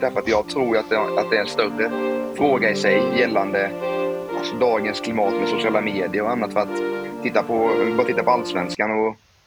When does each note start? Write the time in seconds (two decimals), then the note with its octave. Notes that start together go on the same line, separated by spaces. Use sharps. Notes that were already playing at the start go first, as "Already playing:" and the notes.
Already playing: G3 C4
0.47 F3 D4
0.95 G4 C5
1.42 D3 A#3 D4
1.90 G4 C5
2.37 D3 G3 C4 G4
2.85 G4 C5
3.34 F3 D4
3.81 G4 C5
4.29 F3 D4 F4 A#4
4.77 G4
5.24 D3 F3 A#3 D4 F4 A#4
6.20 D3 G3 D4
6.68 F4 A#4
7.15 D3 A#3 D4
7.63 F4 A#4
8.11 F3 D4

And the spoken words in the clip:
Därför att jag tror att det, att det är en större fråga i sig gällande alltså, dagens klimat med sociala medier och annat. För att titta på, bara titta på allsvenskan och